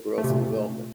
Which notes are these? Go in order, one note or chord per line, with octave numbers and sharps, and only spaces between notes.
A3
C3
A#2